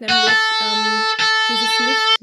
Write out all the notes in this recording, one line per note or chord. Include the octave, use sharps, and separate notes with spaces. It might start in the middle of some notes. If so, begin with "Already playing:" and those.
F#4
A4
A4